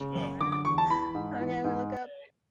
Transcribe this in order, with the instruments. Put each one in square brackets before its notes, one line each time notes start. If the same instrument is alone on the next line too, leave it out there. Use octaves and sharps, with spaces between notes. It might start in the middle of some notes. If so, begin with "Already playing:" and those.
Already playing: [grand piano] C#3
F#2
D3 D6
D6
E2 C#6
A5
E3 B5
G#2
E3
G#2